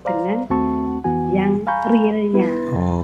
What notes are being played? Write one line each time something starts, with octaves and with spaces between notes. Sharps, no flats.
C5 D5 F5 A#5
D#2 A3 C4 F#4 A5 C#6
F2 E3 B3 F#4 G#5
F5 G#5 A#5 B5 C#6 G6
B3 E4 B4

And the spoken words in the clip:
dengan yang realnya. Oh